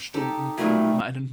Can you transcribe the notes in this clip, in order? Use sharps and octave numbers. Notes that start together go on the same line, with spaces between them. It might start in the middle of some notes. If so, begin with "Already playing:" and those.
D#4 G4 A4
B1 A#2 G3 A3 D#4